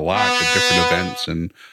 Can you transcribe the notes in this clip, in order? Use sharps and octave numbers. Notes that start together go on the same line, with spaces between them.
B3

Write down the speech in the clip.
lot at different events and